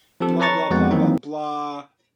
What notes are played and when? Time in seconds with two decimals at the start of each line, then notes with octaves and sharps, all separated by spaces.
0.20 F3 C4 G4 A4
0.40 B4 C#5 A5 A#5 C#6 A6
0.70 F2 G#3 B3 F#4 F#5
0.91 D#3 E3 F#3 A#3 C4 D#4